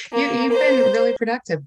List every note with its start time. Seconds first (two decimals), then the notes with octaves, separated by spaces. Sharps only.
0.13 A#3
0.52 C5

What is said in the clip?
You, you've been really productive.